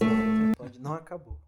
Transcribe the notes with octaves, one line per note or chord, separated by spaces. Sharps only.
A3